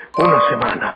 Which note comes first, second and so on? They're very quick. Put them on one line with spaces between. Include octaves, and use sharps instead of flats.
C6 D5 C#6 D#6